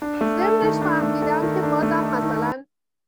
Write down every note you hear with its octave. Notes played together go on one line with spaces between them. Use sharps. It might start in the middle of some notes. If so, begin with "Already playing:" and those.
D4
A3
A4
D#3
D4
A3
A4
D#3
D4
A3
A4
D#3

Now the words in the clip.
ضمنش فهمیدم که بازم مثلا